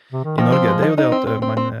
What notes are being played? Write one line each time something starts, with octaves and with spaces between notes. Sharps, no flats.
C3
D#3
D#3 F3
C4
G#3
D#4
D#4
C4
C4
C4
C4